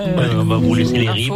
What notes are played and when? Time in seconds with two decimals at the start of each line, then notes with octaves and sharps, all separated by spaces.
0.05 E3
0.32 E3
0.59 B3
0.86 F#4